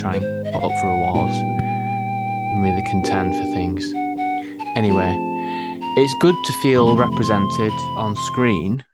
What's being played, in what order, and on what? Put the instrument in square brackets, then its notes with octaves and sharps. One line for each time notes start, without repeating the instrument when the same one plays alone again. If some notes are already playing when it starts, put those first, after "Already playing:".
Already playing: [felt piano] G#2 D#3 G#3 B3
[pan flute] B4
C5
D#5
E5
F5
F#5
[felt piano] A#2 G3 B3 D#4 [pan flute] G5
[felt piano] F#3 B3 D4 G4 A#4
[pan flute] F#5
F#5
A5
G#5
[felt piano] F3 A3 C4 F4 G#4 [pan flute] A5
[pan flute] A#5
B5
[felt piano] F2 C3 E3 A3 [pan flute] C6
[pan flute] B5
C6
B5
C6
B5
C6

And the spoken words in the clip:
try and up for awards and really contend for things. Anyway, it's good to feel represented on screen.